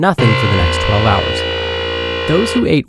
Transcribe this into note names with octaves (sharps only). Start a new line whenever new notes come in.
C3 A#4 C5
E2